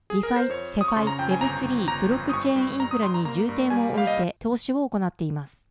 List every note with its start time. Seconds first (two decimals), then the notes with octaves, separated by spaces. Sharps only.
0.10 G#4
0.23 A#4
0.36 C5
0.49 F2 C#5
0.74 F2
0.81 D#6
0.88 C#6
0.96 C#3 C6
1.07 A#5
1.19 F2 G5
1.31 G#5
1.41 G1 A#5
1.65 G1
1.87 G1 A#5
2.11 F2
2.29 D#6
2.33 G2 C#6
2.56 G2
2.80 G2 A#5
2.91 D#6
3.02 G2 C6
3.14 A#5
3.25 A#3 A#5
3.49 G2
3.70 G3 G#5
3.94 G3 F5
4.07 D#5